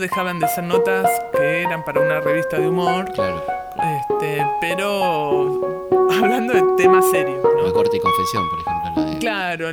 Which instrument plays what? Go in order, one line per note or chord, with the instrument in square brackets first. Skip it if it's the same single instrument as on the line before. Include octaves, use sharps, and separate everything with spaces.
[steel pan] C6
F5
A#4
F5
C5
A#5
C5
C5
F#4
F#5
C#5
F#5
G#5
G#4
G#5
C#5
G#5
F#4
C#5
F#4
F#5
F#4
F#4
C#5
A#4
A#4
C#6
C#6
G#5
D#4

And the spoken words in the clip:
dejaban de ser notas que eran para una revista de humor, Claro. Este, pero hablando de temas serios, ¿no? Una corte y confesión, por ejemplo, lo de. Claro,